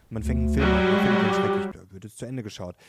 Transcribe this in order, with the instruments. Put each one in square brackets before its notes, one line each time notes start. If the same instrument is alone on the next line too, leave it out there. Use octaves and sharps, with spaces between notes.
[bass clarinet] D2
[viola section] F#3 G3 F#4
[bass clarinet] G#3
G4